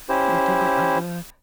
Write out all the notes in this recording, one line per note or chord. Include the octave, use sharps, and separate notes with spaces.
C#4 E4 G4 C5